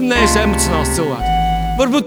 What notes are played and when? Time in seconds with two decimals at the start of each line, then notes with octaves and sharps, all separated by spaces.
0.15 C#2 C3 G#3 A3 F4
1.21 G#1 E3 F#5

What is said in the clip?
neesi emocionāls cilvēks. Varbūt